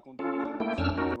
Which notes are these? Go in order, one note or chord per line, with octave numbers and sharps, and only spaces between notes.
C#4 F4 A4
D4
A3 A#3 E4 G5
F2 C#4 D4 E6 F6
C#4 D#4 F#4 A#4